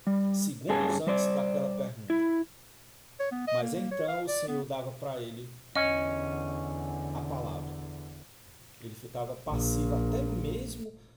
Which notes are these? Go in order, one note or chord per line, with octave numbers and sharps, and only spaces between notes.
G3
G2 C#4 G#4 G#5 A5
G3 C5 D5
E4
C#5
B3
D#5
A#3
A#3
C#5
F5
D5
B3
E2 D3 C#4 D#5
A#1